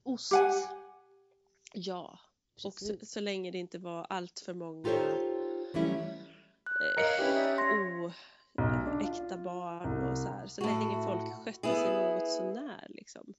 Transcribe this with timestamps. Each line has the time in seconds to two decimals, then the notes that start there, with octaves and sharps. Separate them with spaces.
0.31 G4 F#5 G#5
4.84 D#4 F4 G4 A4 C5 C#5
5.74 E3 F#3 G3 A3 C#4 E4
6.66 F#6
6.97 A#4 C#5 D#5 F5 C#7
7.19 C#4 E4 G4 B4
7.35 D#4 D5 E5
7.58 C#5 E5 C6 A#6
8.58 B1
8.86 D4
9.04 F4
9.84 C2
10.61 A2 F#4
11.63 B3 E4 G#4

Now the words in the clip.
ost. Ja, och så, Precis. så länge det inte var allt för många eh, o, äkta barn och så här. Så länge folk skötte sig något så när liksom.